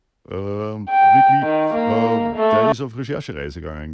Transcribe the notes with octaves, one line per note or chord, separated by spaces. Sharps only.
G5
D#3
A#3
A3